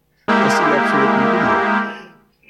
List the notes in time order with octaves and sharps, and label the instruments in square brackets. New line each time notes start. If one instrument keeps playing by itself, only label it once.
[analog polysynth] G#3 A#3 E4 G4